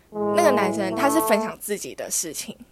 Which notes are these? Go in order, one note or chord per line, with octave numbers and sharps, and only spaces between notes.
A2 E3 G#3
A3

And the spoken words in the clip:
那个男生他是分享自己的事情，